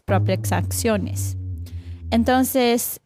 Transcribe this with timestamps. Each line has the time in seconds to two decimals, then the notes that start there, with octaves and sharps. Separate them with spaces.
0.09 G#2
0.27 A2
0.44 G2
0.63 F#2
0.81 F2
0.93 F#2
1.05 G2
1.29 F#2
1.53 E2
1.60 F2
1.67 E2
1.78 F2
2.02 E2
2.26 F2